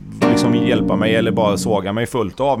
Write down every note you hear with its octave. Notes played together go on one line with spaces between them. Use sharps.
F#2 C3 G3 A#3 D4 F#4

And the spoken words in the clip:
liksom hjälpa mig eller bara såga mig fullt av.